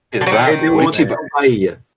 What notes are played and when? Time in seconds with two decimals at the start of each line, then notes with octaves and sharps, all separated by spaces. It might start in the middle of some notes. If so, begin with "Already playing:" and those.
0.21 D3
0.27 F#3
0.32 D#3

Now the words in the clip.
Exato. Perdeu ontem Bahia.